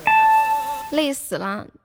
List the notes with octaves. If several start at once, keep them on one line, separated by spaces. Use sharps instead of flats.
A5